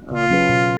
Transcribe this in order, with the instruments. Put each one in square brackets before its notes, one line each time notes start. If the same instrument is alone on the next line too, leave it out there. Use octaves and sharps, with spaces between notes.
[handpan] C#3 [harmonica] F4
[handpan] F#3 C#4 G#4 B4
B2